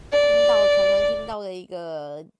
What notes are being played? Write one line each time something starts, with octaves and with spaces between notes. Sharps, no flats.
D5